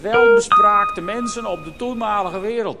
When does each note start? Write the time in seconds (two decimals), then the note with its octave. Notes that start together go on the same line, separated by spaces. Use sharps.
0.14 A#4
0.52 D#6